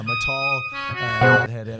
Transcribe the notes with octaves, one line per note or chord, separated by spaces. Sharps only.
D#6
C#4
F#4
B2 G#4 C5 F#5 F#6